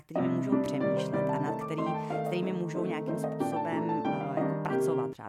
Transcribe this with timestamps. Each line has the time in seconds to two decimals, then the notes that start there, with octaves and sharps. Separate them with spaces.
0.16 C3 G3 D4 D#5
0.48 C3 G3 D4
0.80 C3 D#3 G3 D5
0.97 C5
1.13 C3 D#3 G3 D5
1.29 A5
1.45 D#3 A3 D#4 A5
1.61 D6
1.78 D#3 A3 D#4 C6
1.86 G5
1.94 A5
2.10 D#3 A3 D#4 F5
2.26 D#5
2.43 D#3 A3 D#4
2.75 D#3 A3 C4 D#4
3.07 D#3 A3 C4 D#4 C5
3.24 D#5
3.40 A#2 A3 D4 G5
3.52 G5
3.56 A5
3.72 A#2 A3 D4 A#5
3.89 A5
4.05 D#3 G3 D4 G5
4.21 F5
4.37 D#3 G3 D4 D#5
4.69 C3 D#3 A#3 G4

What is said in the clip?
kterými můžou přemýšlet a nad který, s kterými můžou nějakým způsobem uh, jako pracovat třeba